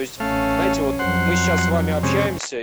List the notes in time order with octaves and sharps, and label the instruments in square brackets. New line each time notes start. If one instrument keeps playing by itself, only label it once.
[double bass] A1 C#4 [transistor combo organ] A3 F5
[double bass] F2 F#3 [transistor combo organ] C5 F#5
[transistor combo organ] C3 G#3 C#4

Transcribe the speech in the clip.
есть, знаете, вот мы сейчас с вами общаемся,